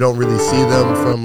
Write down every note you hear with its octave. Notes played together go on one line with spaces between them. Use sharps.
D3 G4
A4
G2
A4
G2 C4
D4
D3